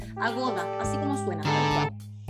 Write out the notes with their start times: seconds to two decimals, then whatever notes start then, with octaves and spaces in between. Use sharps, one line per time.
0.17 G4
0.46 A4 D5
1.45 D3 B3 D#4 G#4 A4